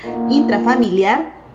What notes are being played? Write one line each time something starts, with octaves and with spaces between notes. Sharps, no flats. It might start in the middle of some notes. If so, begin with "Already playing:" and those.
A#2 A#3 D#4 F#4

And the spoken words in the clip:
intrafamiliar.